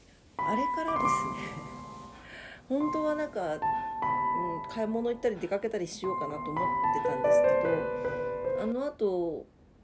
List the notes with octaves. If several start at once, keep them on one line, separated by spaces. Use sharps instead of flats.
B5
D6
C6
D6
C6
A5
B5
C6
C6
B5
A5
B4
D5
C5
B4
B4
C5